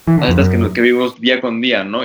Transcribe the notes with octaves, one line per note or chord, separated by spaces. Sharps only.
E3
D3
F2
F#2